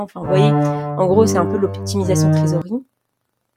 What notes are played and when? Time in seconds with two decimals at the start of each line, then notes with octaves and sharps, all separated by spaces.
0.25 D3
1.07 G2
2.05 D#3